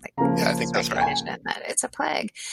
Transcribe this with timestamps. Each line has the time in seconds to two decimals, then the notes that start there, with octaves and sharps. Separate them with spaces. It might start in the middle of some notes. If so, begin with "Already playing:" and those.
0.17 C#3 F3 A#3 A#5
0.96 G5
1.01 G#5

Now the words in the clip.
Like yeah, I think that's right. That it's a plague.